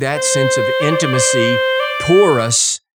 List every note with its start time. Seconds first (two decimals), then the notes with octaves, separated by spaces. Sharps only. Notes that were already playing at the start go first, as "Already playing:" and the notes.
0.15 C5
0.82 D5
0.92 C5
1.03 D5
1.14 C5
1.80 D5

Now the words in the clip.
that sense of intimacy porous